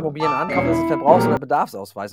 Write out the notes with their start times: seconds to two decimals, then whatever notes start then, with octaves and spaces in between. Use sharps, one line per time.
0.20 A5 D6 E6
0.49 E1 C#4 C7 C#7
0.65 E4
1.07 A#2 F#3 A3 B3 G4 A#4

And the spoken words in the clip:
Immobilien ankauft, ist es Verbrauchs- oder Bedarfsausweis.